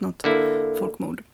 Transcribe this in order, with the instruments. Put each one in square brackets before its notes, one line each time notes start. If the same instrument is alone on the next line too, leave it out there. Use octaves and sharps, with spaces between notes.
[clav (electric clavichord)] D3 A#3 E4